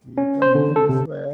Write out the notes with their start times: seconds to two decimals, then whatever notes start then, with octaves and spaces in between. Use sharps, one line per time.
0.18 C#4
0.42 C5
0.55 D3
0.76 A4
0.89 C3